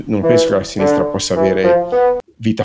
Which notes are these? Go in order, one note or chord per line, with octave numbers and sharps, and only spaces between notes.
E3
D3
E3
F3
B3